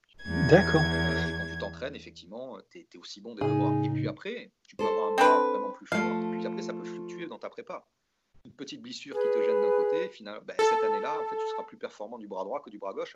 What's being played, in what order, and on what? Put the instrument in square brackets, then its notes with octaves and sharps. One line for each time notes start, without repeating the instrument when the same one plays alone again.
[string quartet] E2 G#6
[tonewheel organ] A2 C#3 [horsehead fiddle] D#4 [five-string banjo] G#4
[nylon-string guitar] A4 C5
[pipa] C4 D4 B4
[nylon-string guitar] F3 A3 [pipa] F5
[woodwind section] G#4 [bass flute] B4
[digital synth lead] A4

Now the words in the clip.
D'accord. Euh, et quand tu t'entraînes, effectivement, tu es, aussi bon des deux bras. Et puis après, tu peux avoir un bras vraiment plus fort. Et puis après, ça peut fluctuer dans ta prépa. Une petite blessure qui te gêne d'un côté, finalement, ben, cette année-là, en fait, tu seras plus performant du bras droit que du bras gauche.